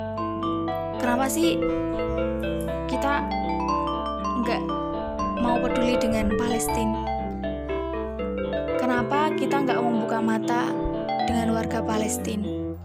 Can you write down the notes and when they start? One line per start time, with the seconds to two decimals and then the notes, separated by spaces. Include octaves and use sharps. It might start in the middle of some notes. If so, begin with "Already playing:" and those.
Already playing: A3
0.18 A2 C6
0.43 E3 D6
0.68 E4 F#5
0.94 A3 C5
1.06 D5
1.19 A2
1.43 E3 C5
1.62 B4
1.69 E4
1.93 A3
1.99 B4
2.18 A2 C5
2.43 E3 D5
2.68 E4 E5
2.93 A3 A5
3.12 A5
3.18 G2
3.31 G5
3.43 E3
3.49 A5
3.60 B5
3.68 D4 C6
3.87 D6
3.93 A3
4.06 D6
4.19 G2
4.24 C6
4.43 E3 B5
4.69 D4 D6
4.94 A3
5.19 G2 C6
5.37 D5
5.44 E3 E5
5.56 D5
5.68 D4 B4
5.75 C5
5.93 A3 C5
6.18 G2
6.31 A4
6.43 D3
6.50 F#5
6.68 E4 A5
6.94 A3
7.07 G5
7.19 G2
7.44 D3 E5
7.69 E4 G4
7.93 A3 A4
8.19 G2 B4
8.38 C5
8.45 D3
8.53 E5
8.57 D5
8.68 E4 B4
8.75 C5
8.93 A3 G4
9.13 G4
9.19 A2
9.31 F#4
9.44 E3
9.51 G4
9.68 D4 G4
9.94 A3
10.19 A2
10.44 E3
10.69 D4
10.94 A3
11.09 G5
11.19 A2 F#5
11.44 E3
11.70 D4
11.94 B3
12.19 F#2
12.44 E3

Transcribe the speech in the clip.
Kenapa sih kita nggak mau peduli dengan Palestina? Kenapa kita nggak membuka mata dengan warga Palestina?